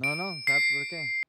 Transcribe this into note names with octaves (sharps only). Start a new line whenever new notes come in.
D7
C7